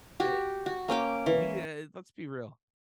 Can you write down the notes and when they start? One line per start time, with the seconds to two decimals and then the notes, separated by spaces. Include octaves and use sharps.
0.20 F#4 G4
0.66 F#4
0.88 A#3 C#4 G5 D6
1.26 E3